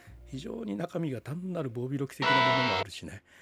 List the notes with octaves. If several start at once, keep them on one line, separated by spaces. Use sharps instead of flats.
A#4 B4 E5